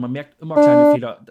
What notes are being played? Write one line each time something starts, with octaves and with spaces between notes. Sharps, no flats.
D4